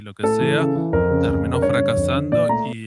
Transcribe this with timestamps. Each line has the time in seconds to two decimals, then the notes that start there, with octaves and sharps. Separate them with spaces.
0.23 A2 A4
0.40 E3
0.58 C#3
0.76 E3
0.93 F2 A#4
1.10 C#3
1.28 F2
1.45 C#3
1.54 A#4
1.62 G2 C#5
1.79 D3
1.97 F2
2.15 D3
2.32 A#2 D5
2.49 A3 A#5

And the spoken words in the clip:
lo que sea, terminó fracasando y